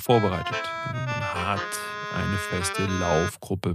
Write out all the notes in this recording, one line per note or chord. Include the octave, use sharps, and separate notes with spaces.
E4
F4
F4
A3 C4 E4
D#4
D4
D4
G3 A3 C4
D#3 F3 G#3
G3
A3
G#3